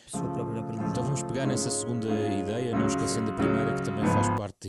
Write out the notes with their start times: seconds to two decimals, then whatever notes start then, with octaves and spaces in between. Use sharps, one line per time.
0.13 C#2 C#3 F3 A3 F4
0.78 C#2 C#3 F3 A3 F4
1.43 G#2 G#3 C#4 F4
2.08 G#2 G#3 C#4 F4
2.73 C#2 C#3 F#3
3.38 C#2 C#3 F#3
4.02 G#1 G#2 F3 B3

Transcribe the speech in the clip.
sua própria aprendizagem. Então vamos pegar nessa segunda ideia, não esquecendo Sim. a primeira, que também faz parte,